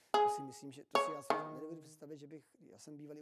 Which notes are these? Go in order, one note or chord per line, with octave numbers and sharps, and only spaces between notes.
G#4
C#5
D#3